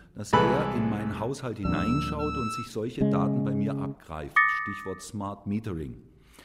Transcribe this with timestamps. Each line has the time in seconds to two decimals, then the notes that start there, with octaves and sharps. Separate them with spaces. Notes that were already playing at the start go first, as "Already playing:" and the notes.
0.33 C2 E3 G#3 A4 B4 B5
1.65 D2 A2 F3 G3 A#3 D4 E6
2.20 E6
3.01 C#3 G#3
4.36 D6 D#6 A6 A#6 C#7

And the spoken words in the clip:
dass er in meinen Haushalt hineinschaut und sich solche Daten bei mir abgreift. Stichwort Smart Metering.